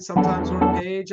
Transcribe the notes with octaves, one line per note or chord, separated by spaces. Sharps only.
E2 F#3 B3 D4 A4
F#3 B3 D4 A4